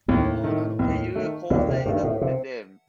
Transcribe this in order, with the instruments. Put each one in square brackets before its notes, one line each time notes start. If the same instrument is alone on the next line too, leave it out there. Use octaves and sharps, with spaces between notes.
[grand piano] D#2 [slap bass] A2
[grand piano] D#3 A3
D#2
D#3 A3
[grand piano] D#2 [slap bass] A#2
[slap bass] C3
[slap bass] G2 [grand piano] D#3 A3
[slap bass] A2
C3